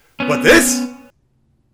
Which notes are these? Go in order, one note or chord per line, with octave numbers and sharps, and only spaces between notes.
B3 C#4